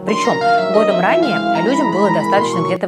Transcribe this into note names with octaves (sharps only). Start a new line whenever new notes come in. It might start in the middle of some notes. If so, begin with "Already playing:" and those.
Already playing: D#3 F#3 A#3
D4 C6
A#3 A#5
D#3 F5
F#3 E5
D4 D#5
C4 E5
E3
G#3 F5
E3
C4 A#5
E3 B5
A#5
G#3 B5
E3 A#5
A#3 B5
B2 C6
F#3 C#6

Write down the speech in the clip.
Причем годом ранее людям было достаточно где-то